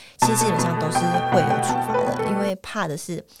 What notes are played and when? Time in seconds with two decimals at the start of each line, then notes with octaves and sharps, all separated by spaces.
0.22 B2 A5
0.41 A3
0.59 B2
0.77 A3
0.95 B2 G5
1.14 A3 G5
1.32 B2 F#5
1.50 A3 G5
1.69 B2 A5
1.88 A3
1.94 B4
2.06 B2
2.19 A4
2.25 A3